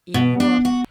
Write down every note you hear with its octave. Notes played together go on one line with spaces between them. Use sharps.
B2
D4
F#4